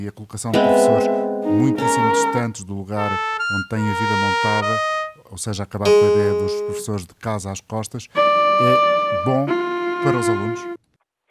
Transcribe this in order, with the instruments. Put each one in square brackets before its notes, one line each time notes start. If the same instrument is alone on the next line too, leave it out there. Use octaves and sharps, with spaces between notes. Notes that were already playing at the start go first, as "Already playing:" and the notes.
[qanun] G#3 B3 C4 [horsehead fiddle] E5
[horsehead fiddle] D#4
[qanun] C#4 [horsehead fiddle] A#4
[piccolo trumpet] A4
F6
A#4
D#5
[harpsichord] G#3
[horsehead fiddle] D5
F4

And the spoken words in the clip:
e a colocação de professores muitíssimo distantes do lugar onde têm a vida montada, ou seja, acabar com a ideia dos professores de casa às costas, é bom para os alunos?